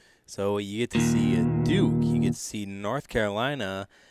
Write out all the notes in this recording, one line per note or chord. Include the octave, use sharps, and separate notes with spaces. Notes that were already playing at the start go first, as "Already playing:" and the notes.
D#2 A#2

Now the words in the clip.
so you get to see uh, Duke, you get to see North Carolina,